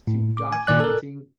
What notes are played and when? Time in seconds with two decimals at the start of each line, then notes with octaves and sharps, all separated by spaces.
0.07 A2
0.37 D6
0.52 G#5
0.67 A#2 D#3 D5 F#6
0.80 A4 A#4